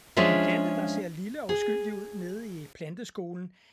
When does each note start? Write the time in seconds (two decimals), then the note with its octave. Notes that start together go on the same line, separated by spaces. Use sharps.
0.17 F3 G#3 C#4 D4 F4 E5
1.49 G#4